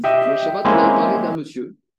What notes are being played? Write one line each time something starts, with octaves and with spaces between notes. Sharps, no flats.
G4 D#5 E5 G5
G#3 A#3 C4 C#4 E4